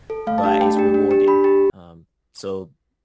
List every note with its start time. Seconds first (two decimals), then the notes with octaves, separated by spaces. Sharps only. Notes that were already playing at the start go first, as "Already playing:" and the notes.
0.10 A4
0.27 A3 F5
0.38 A5
0.44 D4 G4
0.61 A3 G5
0.77 D4 G4
0.94 D4
1.11 G4
1.27 D4 B5
1.44 G4